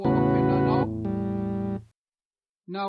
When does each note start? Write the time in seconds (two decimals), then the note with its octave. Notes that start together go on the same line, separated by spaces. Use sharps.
0.05 G#1 E2 A2 C#3 F#4 B4
1.05 G3